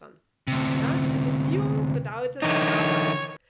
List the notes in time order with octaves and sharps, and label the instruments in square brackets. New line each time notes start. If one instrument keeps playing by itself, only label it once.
[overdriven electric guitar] D2 C3
[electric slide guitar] D3 E3 D#4 [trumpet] C#5